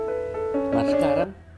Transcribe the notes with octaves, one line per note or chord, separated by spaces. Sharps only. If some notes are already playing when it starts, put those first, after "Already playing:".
Already playing: E4 A4
B4
A4
C#4
C#4
C#4
D4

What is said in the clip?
Mas sekarang